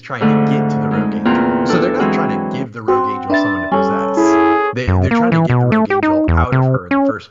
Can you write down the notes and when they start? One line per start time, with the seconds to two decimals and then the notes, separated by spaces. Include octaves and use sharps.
0.20 F2 G#2 D3 A3
0.91 G#3 D#4
1.25 E2 A#2 C4 F4 A#5
1.69 D4 A4
1.99 E3 F#3 G#3 C4 F#4 G#4
2.88 C4 F#4
3.30 D4 B4 E5 A6
3.72 G3 C#4 A4
4.17 E4 G#4
4.88 F#2
5.11 A#3
5.32 E3
5.50 B2
5.72 A3
5.90 G4
6.03 D#4
6.28 E2
6.52 C3
6.91 C#4